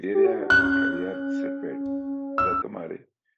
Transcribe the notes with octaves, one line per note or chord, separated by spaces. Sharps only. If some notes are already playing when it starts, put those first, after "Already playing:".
G4
F#4
E4
D4
C#4 F#6
E6